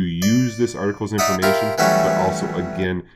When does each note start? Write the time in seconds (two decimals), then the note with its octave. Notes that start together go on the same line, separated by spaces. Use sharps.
0.22 D5
1.18 D#4 D5 E5 F#5 D#6
1.42 E4 F4 G4 A#4
1.78 E3 F#3 G3 A3 C#4 F#4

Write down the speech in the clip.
use this article's information, but also again